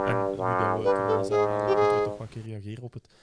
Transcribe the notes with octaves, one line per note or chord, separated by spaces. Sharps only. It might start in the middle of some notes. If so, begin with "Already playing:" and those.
Already playing: G2
F#2
G2 B4
A4
G#2 G#4
G4
G#4